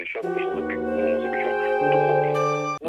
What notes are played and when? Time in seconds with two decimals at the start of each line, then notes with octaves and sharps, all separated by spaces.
0.23 F3 F#4 G4
0.53 D#2 B4
0.84 C5
1.25 G#4 G5
1.81 D3
2.34 D6